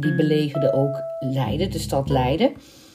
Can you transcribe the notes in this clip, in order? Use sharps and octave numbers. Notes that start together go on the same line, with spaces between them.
F3 G#6
E5
C2 G#2
D2 B4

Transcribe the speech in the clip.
die belegerden ook Leiden, de stad Leiden.